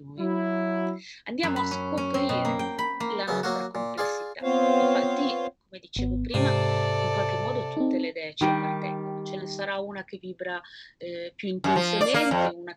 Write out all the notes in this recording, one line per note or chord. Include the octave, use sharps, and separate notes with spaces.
F#3 E4
F#2
B5
C#4
C#4
C4
B2
A#3
G5
B5
A#3
F#2 C#3 F#3 B3
F#3 A#3 F#4
A#2
F4 G#4 D5
B3 C4 F4 C5 C#5 F5
G#1 B3
G#2 C3 A4 D5
C4 D#4
D#3 G3 G4
F#2
F3
D5
A#3
F2